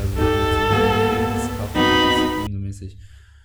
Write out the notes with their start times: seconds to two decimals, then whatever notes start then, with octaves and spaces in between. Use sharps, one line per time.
0.18 D#4 G4 A4
0.70 G3 A#3 B3
1.75 F#3 B3 C4 D#4 B5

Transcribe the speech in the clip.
Also wir hatten jetzt zum Beispiel so Willenskraft, wirklich Disziplin so mäßig.